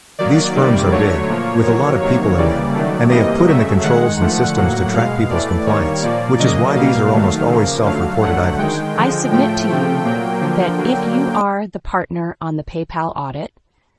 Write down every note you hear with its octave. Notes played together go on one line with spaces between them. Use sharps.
D#3 F#3 A#3 D5
C3 D#3 G3 A#3
D3 F#3 A3 C#5
A#2 F3 A#3
D#3 F#3 A#3
C3 D#3 F#3 A#3 C#5
C#3 E3 G3 A#3 D5
D#3 F#3 A3
C3 E3 G3 A#3 D#5
C#3 F#3 A3 E5
D#3 G#3 F#5
D3 F3 A3
A2 F#3 A#3
B2 G#3 F5
A2 E3 A3 D5
D#3 G3 A#3 C#5
A#2 F3 A#3 D5
C#3 F#3 A#3 D#5
B2 G3 A#3 F5
D#3 F#3 A3
C#3 F3 A#3
D3 F#3 A3 F5
D3 F#3 A3 F#5
D#3 G#3 G5
D3 F3 G#3
A2 F3 A3 G5
C3 F3 A3
A#2 F#3 A#3 G5
D3 F3 A#3
D3 F#3 A#3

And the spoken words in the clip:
These firms are big, with a lot of people in them, and they have put in the controls and systems to track people's compliance, which is why these are almost always self-reported items. I submit to you that if you are the partner on the PayPal audit,